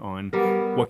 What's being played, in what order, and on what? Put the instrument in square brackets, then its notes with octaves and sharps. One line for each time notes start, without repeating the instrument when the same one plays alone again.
[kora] G3 A#4 [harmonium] B3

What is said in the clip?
on what